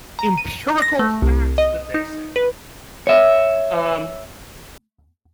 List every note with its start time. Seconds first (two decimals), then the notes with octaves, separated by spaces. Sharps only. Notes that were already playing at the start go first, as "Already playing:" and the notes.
0.19 A#5
0.38 D#7
0.82 A#6
0.99 A3
1.22 C2
1.58 D#5
1.94 D#4
2.36 B4
3.07 C#5 E5